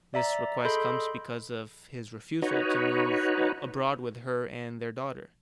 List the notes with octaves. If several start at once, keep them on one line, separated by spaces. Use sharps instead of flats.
D5 E5 A#5
G#4 A4 D#5 B5 C6 G6
D#4 F#4 B4 C#5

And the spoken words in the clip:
This request comes because of his refusal to move abroad with her and their daughter.